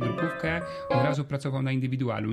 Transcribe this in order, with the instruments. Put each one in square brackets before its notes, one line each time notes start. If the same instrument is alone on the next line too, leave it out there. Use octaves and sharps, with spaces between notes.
[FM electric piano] C#3 F3 F#3 [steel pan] E4 D5 D6
[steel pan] C5 E5 [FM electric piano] D#6 A6
[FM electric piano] E2 D#5
C#5
[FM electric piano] D#3 C4 C#4 [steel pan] F5 G#5 C6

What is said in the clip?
grupówkę, od razu pracował na indywidualnie indywidualu.